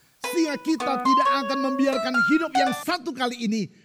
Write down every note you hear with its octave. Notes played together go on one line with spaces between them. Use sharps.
B4
B3
C6
C#5
E5
F6
F#5
D4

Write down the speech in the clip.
Sehingga kita tidak akan membiarkan hidup yang satu kali ini